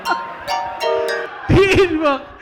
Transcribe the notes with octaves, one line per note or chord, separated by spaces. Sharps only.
A#5 C6 F6 F#6
D5 F#5 G5 A#5 B5 D6
G4 A#4 D#5 E5 A#5 C#7
D5 D6 G6 G#6 A#6